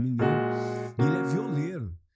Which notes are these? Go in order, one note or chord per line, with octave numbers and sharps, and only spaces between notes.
A#2 G#3 F#4
C#3 A#3 F#4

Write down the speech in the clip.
mineiro. E ele é violeiro